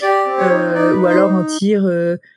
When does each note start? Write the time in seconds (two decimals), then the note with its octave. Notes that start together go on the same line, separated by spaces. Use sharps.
0.02 G4 D5
0.26 C4
0.38 C#5
0.51 D#4
0.74 D#4 D5
0.92 B4
0.97 D#4
1.10 C5
1.22 D#4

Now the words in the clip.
euh, ou alors en tir, euh,